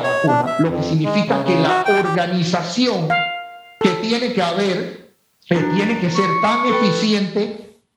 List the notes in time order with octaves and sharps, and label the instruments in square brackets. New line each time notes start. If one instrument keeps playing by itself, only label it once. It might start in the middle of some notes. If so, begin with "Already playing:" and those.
[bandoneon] C#5
D4
E5
F2
G#3
C#3
C#3
F#4
G5
G4
[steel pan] F5
A4
[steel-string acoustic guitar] F#2 F#3 D4
[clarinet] C#6
[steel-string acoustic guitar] A4 B4 G5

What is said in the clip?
vacuna, lo que significa que la organización que tiene que haber, que tiene que ser tan eficiente